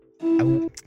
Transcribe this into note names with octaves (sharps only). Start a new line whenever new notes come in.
E4